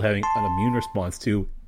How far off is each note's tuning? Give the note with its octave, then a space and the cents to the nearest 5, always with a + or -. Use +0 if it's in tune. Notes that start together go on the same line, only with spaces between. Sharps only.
A5 +0 C6 +0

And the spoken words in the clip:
having an immune response to